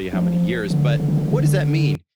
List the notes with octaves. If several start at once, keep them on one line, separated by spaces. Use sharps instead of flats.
F3
D3
D3
D#3
D3
D3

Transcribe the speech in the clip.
you how many years, but what does that mean?